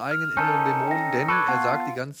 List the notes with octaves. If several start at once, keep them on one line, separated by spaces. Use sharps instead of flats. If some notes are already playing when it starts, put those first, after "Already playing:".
F6
C#4 D#4 A4 A#4 A5 G6
G5 A#6
A4 B4 D5 C#6 F#6 G#6
B3 F4 F#5 A5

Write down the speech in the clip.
eigenen inneren Dämonen, denn er sagt die ganze